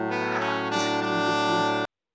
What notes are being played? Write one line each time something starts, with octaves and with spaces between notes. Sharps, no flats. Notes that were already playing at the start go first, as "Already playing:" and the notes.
Already playing: A2 F#3
B3
C#4
D4
D4